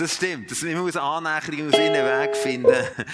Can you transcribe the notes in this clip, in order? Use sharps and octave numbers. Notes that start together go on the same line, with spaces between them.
G#4 E5
B4 C5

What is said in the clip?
Das stimmt. Das, ich muss Annäherung, ich muss innen Weg finden.